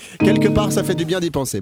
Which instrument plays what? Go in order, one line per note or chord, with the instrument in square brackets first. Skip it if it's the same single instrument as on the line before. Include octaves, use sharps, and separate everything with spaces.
[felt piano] A1 D3 B3 D#4 D#7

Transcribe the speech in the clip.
quelque part, ça fait du bien d'y penser.